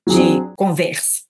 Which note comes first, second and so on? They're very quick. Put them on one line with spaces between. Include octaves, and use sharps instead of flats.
F#3 G#4 C4 D4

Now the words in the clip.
de conversa.